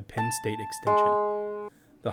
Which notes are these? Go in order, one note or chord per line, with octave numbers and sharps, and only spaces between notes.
A5
G#3